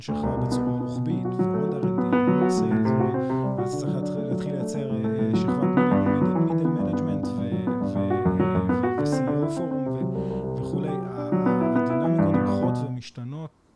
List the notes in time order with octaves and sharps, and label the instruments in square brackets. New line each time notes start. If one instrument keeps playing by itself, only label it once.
[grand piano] D2
C2
B2
B3
B2
B3
B2
F#3
F#4
F#3
A3
F#4
F#3
B3
B3
F#3
F#4
A2
A2
C3
F#4
C4
C3
G3
F#4
D3
F#3
D4
A3
F#3
D4
A3
A3
A2
A3
A2
F#3
B3
F#3
B3
G2
B3
F#3
E3
E3
B3
G2
B3
G2
B3
G2
F#3
B3
G2
G2
F#4
F#2
F#3
F#2
B3
F#4
D3
C4
D3
E4
C4
C4
C3
F#3
C2
C2
C3
C3
F#3
G4
G4
D4
F#3
B3
E4
B3
E4
E3
G2
B3
G3
B2